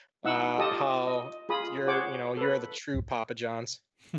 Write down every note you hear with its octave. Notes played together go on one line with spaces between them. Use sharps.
D#4 E4 F#5 E6
F4 G4 A4 D#5 A5 D#6
D#5
F4 G#4 B5 D#6
G#4 C5 C#5 F#5 D6
A4 B4